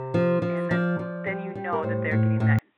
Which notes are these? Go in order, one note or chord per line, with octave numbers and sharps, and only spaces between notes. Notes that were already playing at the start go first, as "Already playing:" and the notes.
Already playing: C3
F3
F3
F3 D5
F3
G3
G3
A#4
A2 C5
A2
A2